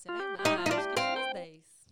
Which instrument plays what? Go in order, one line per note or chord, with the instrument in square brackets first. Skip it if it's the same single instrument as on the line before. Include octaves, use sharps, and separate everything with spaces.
[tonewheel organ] F4
G4
G4
[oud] D#4
[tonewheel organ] F4
[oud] D#4
[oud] D4 [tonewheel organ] F4
[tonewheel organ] G4
[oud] C4 [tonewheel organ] F5
[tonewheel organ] G5